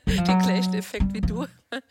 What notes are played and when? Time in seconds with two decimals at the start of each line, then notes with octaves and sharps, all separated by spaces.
0.07 F#3
0.18 F3
0.28 F#3
1.00 G3
1.23 F3